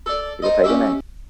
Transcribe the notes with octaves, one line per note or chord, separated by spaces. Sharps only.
A4 D5
D#4 C5 D#5
C#4 G4 E5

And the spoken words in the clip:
thì tôi thấy thế này,